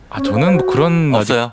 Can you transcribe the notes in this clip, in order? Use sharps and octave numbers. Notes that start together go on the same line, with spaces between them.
C#4
C5
F5
C5
F#4